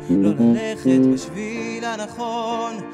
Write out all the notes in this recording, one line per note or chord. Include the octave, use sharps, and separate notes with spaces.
F2
G2
G#2
A#2
C3